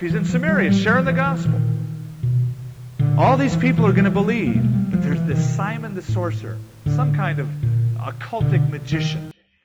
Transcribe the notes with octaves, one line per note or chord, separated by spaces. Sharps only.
E3
F3
G3
A2 G3
F3
E3
E3
A#2 D#3
B2
A#2 D3
D#3
E3
B2 E3
F3
E3
F#3
A#3
B2 A3
G#3
G3
F3
E3
B2 D#3
A2
A2 D3
A#2
B2 D3
D#3